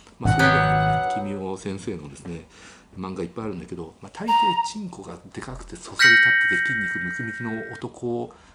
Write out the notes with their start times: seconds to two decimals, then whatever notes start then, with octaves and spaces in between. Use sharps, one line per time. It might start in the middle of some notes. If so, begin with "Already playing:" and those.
0.25 G#1 F#2 B2 F#5
0.39 F#3 B3 G4
4.28 A#5
5.99 F6 G6 A#6 B6 C#7 F#7